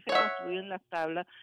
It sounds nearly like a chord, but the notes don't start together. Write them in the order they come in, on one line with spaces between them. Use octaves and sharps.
C#5 F#5 E5